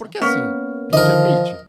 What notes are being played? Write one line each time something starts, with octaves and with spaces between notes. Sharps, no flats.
A#3 B3 C#4 A#4
D3 D#3 F3 A#4 D#5